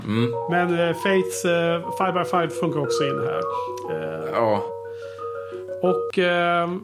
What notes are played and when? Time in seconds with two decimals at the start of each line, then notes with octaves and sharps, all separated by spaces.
0.16 A#4
0.33 C#5 A#5
0.41 G#5
0.50 B4 F#5
0.58 G#5
0.67 F4
0.84 F#4 G#5
0.92 A#5
1.00 A#4 B5
1.17 A#4
1.33 C#5
1.50 G#4
1.67 C#5
1.83 B4 A#5
2.00 F#4 F6
2.17 B4 F6
2.34 F4 F6
2.51 B4
2.67 F4
2.84 A#4 F6
2.95 D#6
3.00 C#5
3.07 D#6
3.17 A#4 F6
3.34 C#5 D#6
3.43 C#6
3.51 B4 B5
3.67 F#4
3.84 A#4 G#5
4.01 C#5
4.18 A#4
4.35 C#5 B5
4.51 A#4 A#5
4.68 C#5
4.85 A#4 F#6
5.02 C#5 F6
5.18 A#4 D#6
5.35 C#5 F6
5.52 F#4
5.68 C#5
5.85 A#4 D#6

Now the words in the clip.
Mm. Men uh, Fates uh, five by five funkar också in här. Eh, Ja, och